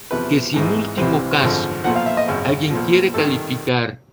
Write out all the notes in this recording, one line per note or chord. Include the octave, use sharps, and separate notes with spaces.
E2 C3 F3 B4
G#1 G#2 E3
C2 C3 E3 C5
G#1 F#2 D3 F3
B1 A#2 F3 F#5
F5
E5
D#5
G#1 F#2 C#3
B1 A#2 F3
G#1 G2 D#3 A4